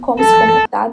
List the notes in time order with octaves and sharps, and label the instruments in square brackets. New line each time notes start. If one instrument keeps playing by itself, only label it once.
[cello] A4